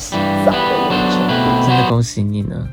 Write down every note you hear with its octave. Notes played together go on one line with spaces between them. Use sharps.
G2 E3 G3
E3 G3 B3 E4 B4
F#3 B3 D4 A4 C5
B2 A3 C4 E4 B4
F#3 B3 F#4 C5